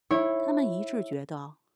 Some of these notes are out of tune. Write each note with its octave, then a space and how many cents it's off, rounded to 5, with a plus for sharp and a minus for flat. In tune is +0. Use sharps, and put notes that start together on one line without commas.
E4 +0 C#5 -25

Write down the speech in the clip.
他们一致觉得